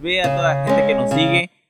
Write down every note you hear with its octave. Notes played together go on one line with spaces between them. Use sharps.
C#3
G#3 C#4
C#3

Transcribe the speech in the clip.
ve, a toda la gente que nos sigue,